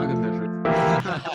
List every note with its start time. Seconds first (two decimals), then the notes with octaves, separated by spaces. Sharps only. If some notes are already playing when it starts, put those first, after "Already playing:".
Already playing: F3 A3
0.65 E3 A#3 E4 G4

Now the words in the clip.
Danke, Patrick.